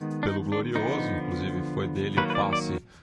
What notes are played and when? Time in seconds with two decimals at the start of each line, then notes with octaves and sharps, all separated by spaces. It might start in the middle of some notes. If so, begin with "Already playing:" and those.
Already playing: D#3 G#3 B3
0.23 D4
0.28 D#4
0.52 D4
0.75 D3 F3 B3 D#4
2.17 D#3 F#3 A#3 B4
2.30 B4
2.35 D5
2.53 D5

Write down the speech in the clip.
pelo Glorioso, inclusive foi dele o passe